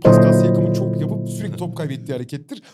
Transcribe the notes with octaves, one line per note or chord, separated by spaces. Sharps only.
A#2 D3 F#3 E4 C5 D#5